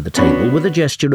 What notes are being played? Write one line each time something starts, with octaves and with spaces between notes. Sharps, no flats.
B3 C#4 D4 F#4 B5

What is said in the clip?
the table with a gesture